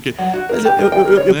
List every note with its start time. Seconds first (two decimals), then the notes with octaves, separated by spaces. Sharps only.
0.19 F#3
0.33 F#4
0.49 A#4
0.65 G4
0.79 A#4
0.92 G5
1.05 A#4
1.17 C#5